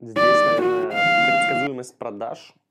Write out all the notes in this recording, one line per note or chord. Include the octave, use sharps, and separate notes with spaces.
D5
F#4
F5